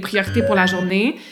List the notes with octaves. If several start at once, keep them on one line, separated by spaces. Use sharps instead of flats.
G6
G2
C#5
A6
F#3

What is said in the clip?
priorités pour la journée.